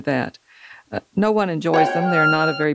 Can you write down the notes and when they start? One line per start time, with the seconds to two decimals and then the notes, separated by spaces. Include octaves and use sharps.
1.74 C#5 F#5 G5
2.06 F6